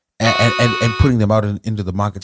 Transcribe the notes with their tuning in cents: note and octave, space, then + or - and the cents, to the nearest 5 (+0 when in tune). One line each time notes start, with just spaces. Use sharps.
F#4 -5 D#6 +0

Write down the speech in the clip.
and and, and putting them out in, into the market.